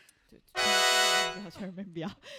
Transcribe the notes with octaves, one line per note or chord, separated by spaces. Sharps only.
F#4 G#4 B4 D#5 E5 F#5